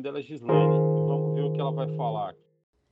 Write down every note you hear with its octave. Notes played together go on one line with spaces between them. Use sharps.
D#3 F4 G#4 A#4 C5